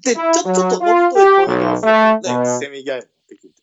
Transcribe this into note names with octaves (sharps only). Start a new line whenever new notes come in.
E4
F#3
F4
G4
B1
A3
B2